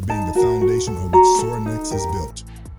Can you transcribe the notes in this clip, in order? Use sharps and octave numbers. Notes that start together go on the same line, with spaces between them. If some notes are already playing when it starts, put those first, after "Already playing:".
D#4 A5
F#4 A#4
F#4
A4
F#4 A#5
A4
D#4
G4 A#4